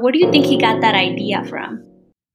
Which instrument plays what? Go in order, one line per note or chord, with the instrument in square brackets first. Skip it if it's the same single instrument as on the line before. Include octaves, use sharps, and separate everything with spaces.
[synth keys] A#2 D3 E3 F#3 A#3 C4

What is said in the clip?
Where do you think he got that idea from?